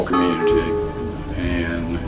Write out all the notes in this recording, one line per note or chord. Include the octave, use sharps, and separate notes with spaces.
D#4 A4 G5 C#6 E6
D#4 G#4